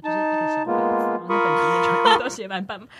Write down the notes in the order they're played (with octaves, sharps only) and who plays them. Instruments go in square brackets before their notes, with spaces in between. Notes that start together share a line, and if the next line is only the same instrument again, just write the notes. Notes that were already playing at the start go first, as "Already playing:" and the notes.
[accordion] D#4 A5
G#3 A#3 B3 F4
F4 A#4 B5 C#6 D#6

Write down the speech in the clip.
就是一个小本子，然后那本子里面全部都写满骂